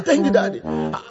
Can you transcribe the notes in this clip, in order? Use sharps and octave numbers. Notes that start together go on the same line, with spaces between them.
G3
D#2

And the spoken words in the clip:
Thank you, Daddy.